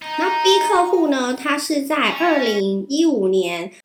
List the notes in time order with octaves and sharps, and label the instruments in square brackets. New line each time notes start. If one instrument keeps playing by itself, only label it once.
[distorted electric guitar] D#4
C#4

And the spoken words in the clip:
那 B 客户呢，他是在二零一五年。